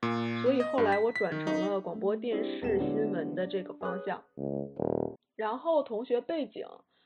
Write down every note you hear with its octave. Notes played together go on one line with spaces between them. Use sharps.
A#2
B3
D#5
G2
B6
B6
D#3
D#4
A3
G3 C4 D4 E4 G#4
D#1 G3 G#3 B3 E7
D3 F#3 G#3 B3 D4 E4
D4
G#4 B4 C#5 D#6 F#6
C#2
D#1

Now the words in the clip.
所以后来我转成了广播电视新闻的这个方向，然后同学背景